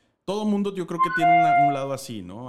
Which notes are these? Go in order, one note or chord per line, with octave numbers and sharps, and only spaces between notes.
C6
F#6
F5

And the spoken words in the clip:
Todo mundo yo creo que tiene un lado así, ¿no?